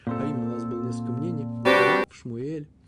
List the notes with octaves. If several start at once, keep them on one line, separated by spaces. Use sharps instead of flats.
A#2 C4 A4
G3 C4 D4 F#4 G4 B4 C5